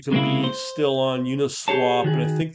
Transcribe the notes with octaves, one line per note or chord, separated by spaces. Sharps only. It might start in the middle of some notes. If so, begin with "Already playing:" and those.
C#3 G#3 A#3 C4 E4
C5
G4 G#4 C#5 A5
D#3 F#4 G#4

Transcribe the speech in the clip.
can be still on Uniswap, but I think